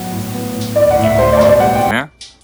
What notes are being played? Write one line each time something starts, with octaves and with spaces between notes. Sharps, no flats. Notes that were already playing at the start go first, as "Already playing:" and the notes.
Already playing: A2 F#3 B3 F#5
A2
B3
A2
A2 D5
F#5
A2
E5
G3 C5
D5
B2
D5
G3 F#5
G5